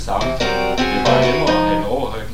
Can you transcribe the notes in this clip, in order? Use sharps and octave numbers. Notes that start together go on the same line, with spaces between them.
C3 E3
F#3 G3 C4 F#4 A#4 D5
C4 C#4 F#4 G#4
C3 F#3 G3 A3 B3
E4 F#4 A#4 B4
F3 G#3 D#4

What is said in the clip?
samme, det er bare nemmere at have en overhøjt